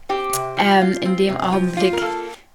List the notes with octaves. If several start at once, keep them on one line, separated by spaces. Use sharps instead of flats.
C4 G4
C3
F3
F4
C4
C3
F3
F4
A#4
A#3 A4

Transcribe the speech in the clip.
ähm, in dem Augenblick